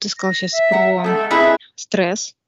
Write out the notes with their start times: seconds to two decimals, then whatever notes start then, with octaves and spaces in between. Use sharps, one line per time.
0.17 A#6
0.52 E5
0.72 F#5 A#5
1.04 G#3 A3 B3 A4
1.31 C4 E4 G#4 B4 D#5 E5 B5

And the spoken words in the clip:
ты сказал сейчас про стресс,